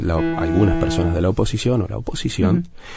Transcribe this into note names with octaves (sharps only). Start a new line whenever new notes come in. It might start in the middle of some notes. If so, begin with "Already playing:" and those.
E3
E3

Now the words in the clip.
algunas personas de la oposición o la oposición